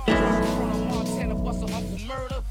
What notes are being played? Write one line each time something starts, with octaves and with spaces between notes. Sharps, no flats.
B1 E3 A3